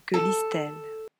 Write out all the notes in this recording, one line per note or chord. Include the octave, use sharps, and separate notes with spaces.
A4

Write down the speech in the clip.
que lisent-elles?